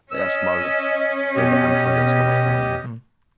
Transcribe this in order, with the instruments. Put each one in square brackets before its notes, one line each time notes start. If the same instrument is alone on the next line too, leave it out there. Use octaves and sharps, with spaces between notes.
[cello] C#4 [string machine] D#5 [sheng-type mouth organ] E6
[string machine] B2 [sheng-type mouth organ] G4 D#5